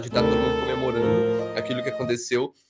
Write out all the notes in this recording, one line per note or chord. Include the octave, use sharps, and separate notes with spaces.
D2 C3 D#3 G3 A4
A2 F3 A#4
D#5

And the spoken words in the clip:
de estar todo mundo comemorando aquilo que aconteceu,